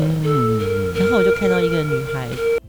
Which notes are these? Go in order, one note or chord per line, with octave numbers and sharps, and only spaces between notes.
A4
A#4
A#4
B4
A#4